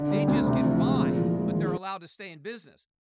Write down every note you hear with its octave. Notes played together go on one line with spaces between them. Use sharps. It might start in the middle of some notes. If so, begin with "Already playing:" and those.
Already playing: D3
G3
D2
C3
F3
G#3
A#2
F3
G#3
D#3